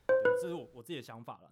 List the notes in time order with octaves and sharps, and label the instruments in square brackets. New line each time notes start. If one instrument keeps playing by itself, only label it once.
[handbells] C5
B4